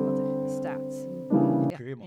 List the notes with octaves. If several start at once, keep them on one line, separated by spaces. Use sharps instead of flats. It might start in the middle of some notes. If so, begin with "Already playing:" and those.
Already playing: D3 G3 C4
C#3 E3 G3 A#3 D4